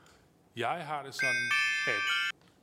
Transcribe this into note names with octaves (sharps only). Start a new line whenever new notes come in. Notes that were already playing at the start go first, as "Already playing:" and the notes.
G6 C7 C#7 D#7
D6 A6 C#7 D7 E7 G7
F6 C#7 F#7